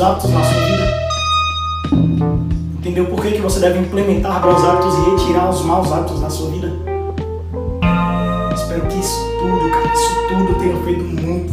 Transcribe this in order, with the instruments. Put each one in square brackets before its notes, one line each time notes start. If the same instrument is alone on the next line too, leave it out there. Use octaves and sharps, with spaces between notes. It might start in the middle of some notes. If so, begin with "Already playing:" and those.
[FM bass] B2 [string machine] D#5 E5
[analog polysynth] D#6
[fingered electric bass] A#2 E3 C4 D4
[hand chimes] F4 F#4 C#5 A5 C6 D#6
[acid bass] F3 [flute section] D#5 D#6
[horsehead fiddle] A#4 A#5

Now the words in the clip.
hábitos na sua vida? Entendeu por que, que você deve implementar bons hábitos e retirar os maus hábitos da sua vida? Espero que isso tudo, cara, isso tudo tenha feito muito,